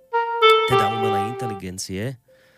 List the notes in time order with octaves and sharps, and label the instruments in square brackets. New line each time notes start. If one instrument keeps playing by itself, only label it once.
[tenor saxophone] A#4
A4
G4
G4